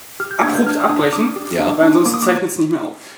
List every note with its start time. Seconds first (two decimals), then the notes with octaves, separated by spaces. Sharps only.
0.20 G4 F6
0.31 G6
0.42 D4 G#6
0.55 G6
0.67 D4 F6
0.80 F6
0.89 D4 D#6
1.13 D4 D6
1.36 G4
1.60 D4
1.83 D4
2.06 A#3 D6
2.14 D#6
2.22 D6